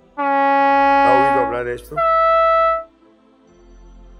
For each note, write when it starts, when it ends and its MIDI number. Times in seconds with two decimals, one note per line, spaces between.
0.19 1.58 61
1.98 2.80 76